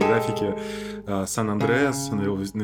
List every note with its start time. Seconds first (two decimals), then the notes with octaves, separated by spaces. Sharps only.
0.01 G#3 G4 A4
1.61 C#3